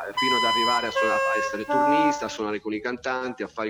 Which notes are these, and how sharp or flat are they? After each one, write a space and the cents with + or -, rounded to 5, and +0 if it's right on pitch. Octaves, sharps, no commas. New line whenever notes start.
B5 +30
C#5 -45
D4 -5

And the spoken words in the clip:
fino ad arrivare a, suona- a essere turnista, a suonare con i cantanti, a fare